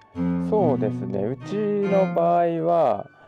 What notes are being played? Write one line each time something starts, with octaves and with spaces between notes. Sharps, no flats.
F2 F3
B2 B3
D#3 D#4
F3 F4